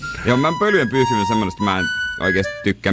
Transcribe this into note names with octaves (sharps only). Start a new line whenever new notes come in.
F6
B5
G#6
A#5
B5
F#6
G#6
D5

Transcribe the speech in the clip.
joo, mä pölyjen pyyhkiminen että mä en oikeasti tykkää.